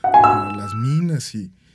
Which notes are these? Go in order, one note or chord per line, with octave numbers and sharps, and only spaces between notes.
F#5
G#5
E6